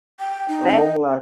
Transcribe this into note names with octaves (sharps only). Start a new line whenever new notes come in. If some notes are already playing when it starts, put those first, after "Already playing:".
G5
D#4
D#5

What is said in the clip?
Então né? vamos lá.